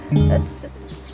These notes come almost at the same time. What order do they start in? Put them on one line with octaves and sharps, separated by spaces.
D3 G#3 E2